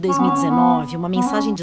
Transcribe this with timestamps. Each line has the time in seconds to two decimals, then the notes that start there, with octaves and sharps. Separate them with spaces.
0.08 C#4
0.19 B3
0.28 C#4
0.47 B3
1.15 B3
1.26 C#4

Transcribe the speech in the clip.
2019, uma mensagem de